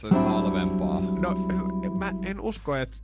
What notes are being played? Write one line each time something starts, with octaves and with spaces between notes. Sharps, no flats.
F#3 G3 C4 D4 E4